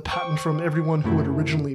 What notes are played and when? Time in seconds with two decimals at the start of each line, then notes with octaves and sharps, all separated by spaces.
0.09 C5 G5 C#6 D6
1.04 F#2 C3 A3 E4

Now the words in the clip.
patent from everyone who had originally